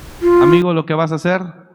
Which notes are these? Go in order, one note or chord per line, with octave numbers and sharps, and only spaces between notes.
F4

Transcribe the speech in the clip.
amigo, lo que vas a hacer,